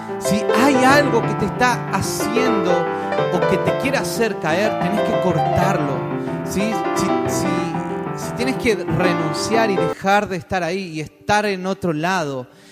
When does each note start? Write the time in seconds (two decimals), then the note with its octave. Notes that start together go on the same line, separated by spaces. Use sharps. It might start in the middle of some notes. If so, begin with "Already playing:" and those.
Already playing: A2 E3
0.09 G3
0.25 G3 C5 E5
0.41 G3
0.49 A4 C5
0.57 A2
0.69 C5
0.74 C3 G4 B4
0.83 D4
0.90 D2 E4
1.06 F3 E4
1.23 D3
1.39 F2
1.55 G3
1.72 D3
1.87 G2
2.04 F3
2.20 E3 D4 F4
2.36 G2 A4
2.45 E4 G4
2.53 G3
2.69 E3 G4 B4
2.86 G2
3.02 G3
3.12 D5
3.18 D3 A4 C5
3.34 E2
3.42 B4 D5
3.50 F3
3.67 D3 C5 E5
3.83 E2
3.99 F3
4.15 G3
4.32 G3
4.49 A2
4.64 E3 D5 F5
4.81 F2 D5 F5
4.97 G3 C5 E5
5.13 D3 C5 E5
5.30 D2
5.38 G5
5.45 F3 F5
5.53 E5
5.61 D3 D5 F5
5.78 G2
5.94 F3
6.11 C3
6.27 E2
6.43 G3
6.59 F3 C5 E5
6.72 E4 G4
6.76 F3
6.84 D4 F4
6.93 G2 E4 G4
7.08 B2 E4 G4
7.25 C2
7.32 E4
7.42 G3 D4
7.57 E3
7.74 F2
7.89 G3
8.06 D3
8.22 E2
8.39 G3
8.55 F3
8.72 F3
8.88 A2
8.99 G4
9.04 E3 D4 F4
9.19 G2
9.36 G3
9.53 C3 E4 G4
9.76 A4 C5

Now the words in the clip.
Si hay algo que te está haciendo o que te quiere hacer caer, tenés que cortarlo. ¿sí? Si tienes que renunciar y dejar de estar ahí y estar en otro lado,